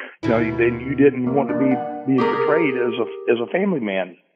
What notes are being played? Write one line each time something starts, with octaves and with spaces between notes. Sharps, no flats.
D#2 B2 E4
A#3
D4
F#5
G4 G#4 A#4